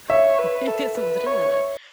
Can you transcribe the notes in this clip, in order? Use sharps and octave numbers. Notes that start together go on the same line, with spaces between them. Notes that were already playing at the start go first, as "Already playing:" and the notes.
C#5 E5
B4
A4
B4
C#5